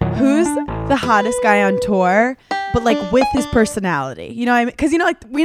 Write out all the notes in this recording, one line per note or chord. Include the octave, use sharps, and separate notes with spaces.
E2 A#2 D#3 F#3
A3
D4
A1
B4
G4
D4
G#5
D4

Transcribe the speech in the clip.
Who's the hottest guy on tour? But like with his personality, you know, what I mean, because you know, like we